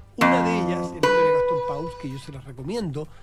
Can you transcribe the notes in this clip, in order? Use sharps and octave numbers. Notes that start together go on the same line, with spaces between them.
F2
B4